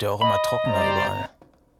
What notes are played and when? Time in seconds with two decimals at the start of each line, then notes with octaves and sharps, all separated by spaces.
0.21 D#5 B5
0.68 G3 C5 D5 A#5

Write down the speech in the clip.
ja auch immer trockener überall.